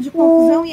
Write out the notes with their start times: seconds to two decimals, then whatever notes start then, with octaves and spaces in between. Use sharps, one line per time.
0.17 E4